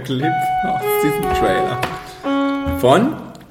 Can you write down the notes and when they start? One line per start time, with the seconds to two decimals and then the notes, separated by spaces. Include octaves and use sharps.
0.22 F#5
0.83 G#4
1.25 F#4
2.23 C#4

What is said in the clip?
Clip aus diesem Trailer. Von